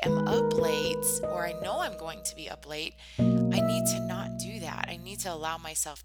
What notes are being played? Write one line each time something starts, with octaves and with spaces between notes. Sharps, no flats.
D#3 G#3 B4
A#4
B4
B4
D#5
D#5
B2 F#3 A#3 D#5
E5